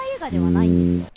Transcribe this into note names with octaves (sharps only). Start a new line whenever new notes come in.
F2